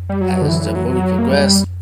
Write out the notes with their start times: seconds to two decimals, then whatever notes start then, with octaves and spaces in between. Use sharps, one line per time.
0.10 G3
0.21 F#3
0.42 D3
0.48 E3
0.75 F#3
1.19 A#3
1.29 G3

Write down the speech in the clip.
as the movie progressed,